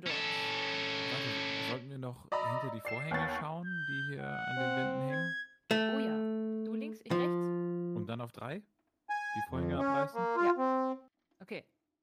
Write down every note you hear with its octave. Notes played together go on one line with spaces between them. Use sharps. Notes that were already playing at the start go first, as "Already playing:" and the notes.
C#4 A4
D5 D#5 A#5 B5 E6
D5 C7 E7
D#2 B3 C#5 A6
G6
F#5
C4
G#6
A3
F3
G#5
F2
C#4
A#3
F4
C4